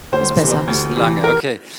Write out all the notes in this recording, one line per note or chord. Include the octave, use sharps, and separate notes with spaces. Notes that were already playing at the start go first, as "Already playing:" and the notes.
D2 C5
C3 E3
D2
C3 E3
A#4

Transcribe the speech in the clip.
ist Das war besser. ein bisschen lange, okay.